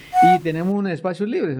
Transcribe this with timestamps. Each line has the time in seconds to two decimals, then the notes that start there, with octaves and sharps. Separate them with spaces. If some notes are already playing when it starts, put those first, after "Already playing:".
0.14 F#5